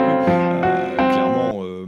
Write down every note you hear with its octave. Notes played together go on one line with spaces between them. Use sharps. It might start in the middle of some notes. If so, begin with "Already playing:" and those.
Already playing: C#3 F#3 A3 C4
F3
F#4
C4